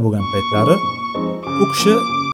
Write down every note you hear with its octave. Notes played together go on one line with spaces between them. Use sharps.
A#2 C#6
F3 G#3 C4 D#4
A#2
F3 G#3 C4 D#4
C#3 D6
F3 A#3 C#4
C#3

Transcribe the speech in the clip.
bo'lgan paytlari u kishi